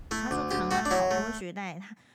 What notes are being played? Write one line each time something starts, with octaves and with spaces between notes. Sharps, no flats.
A3 E4
D2
D2 G4
A3 F#4
D4
F#3 E4
A3